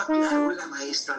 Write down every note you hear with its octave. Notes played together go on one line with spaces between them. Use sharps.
D#4
D4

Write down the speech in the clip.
aclaró la maestra